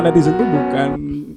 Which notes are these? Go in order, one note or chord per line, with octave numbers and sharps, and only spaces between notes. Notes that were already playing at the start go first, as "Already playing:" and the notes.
Already playing: B1 B2 F#3 F#4 A#4
F#4
B3
C#4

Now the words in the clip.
netizen tuh bukan